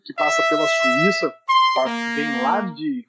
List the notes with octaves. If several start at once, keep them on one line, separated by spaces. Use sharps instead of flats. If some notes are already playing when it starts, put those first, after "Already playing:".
E5
C6
A#3